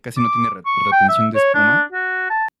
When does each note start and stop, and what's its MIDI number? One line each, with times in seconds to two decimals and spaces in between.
0.17 0.49 86
0.66 0.88 85
0.92 1.08 79
1.09 1.26 76
1.35 1.51 73
1.55 1.82 62
1.92 2.29 66
2.30 2.46 81